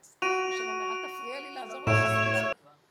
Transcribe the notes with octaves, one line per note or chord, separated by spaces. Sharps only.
F#4 D7 D#7 F7
A2 C#5 E5 D7 E7